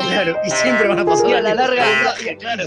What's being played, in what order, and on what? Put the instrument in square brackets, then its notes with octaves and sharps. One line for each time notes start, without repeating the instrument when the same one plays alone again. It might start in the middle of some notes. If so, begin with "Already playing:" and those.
Already playing: [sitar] C4
[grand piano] D#5
[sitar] C3
[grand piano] D#5
[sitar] C3
[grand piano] F4
F4
G#4
A#4
[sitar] C3